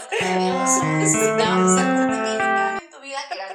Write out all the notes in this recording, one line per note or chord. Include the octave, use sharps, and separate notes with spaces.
F#3
C4
D#3
A3
F#3
C4
A3
G4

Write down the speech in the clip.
la voluntad de Dios, solo necesitabas hacer un pequeño cambio en tu vida, que era